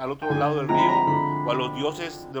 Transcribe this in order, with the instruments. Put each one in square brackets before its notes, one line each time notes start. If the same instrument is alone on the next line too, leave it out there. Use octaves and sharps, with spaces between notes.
[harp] G5
[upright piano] D3 [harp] G#5
[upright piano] F3 G#3 C4 E4 [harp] A#5
[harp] B5
A#5
[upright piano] D3 [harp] B5